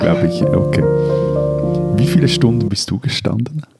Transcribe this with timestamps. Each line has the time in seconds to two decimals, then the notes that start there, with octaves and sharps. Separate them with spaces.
0.01 F3 D5
0.41 D2 C5
0.82 F3 A#4
1.09 C5
1.22 D2
1.36 D5
1.63 F3
2.03 F3
2.44 F3